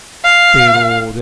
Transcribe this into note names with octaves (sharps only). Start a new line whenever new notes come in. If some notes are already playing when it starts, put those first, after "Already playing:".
F5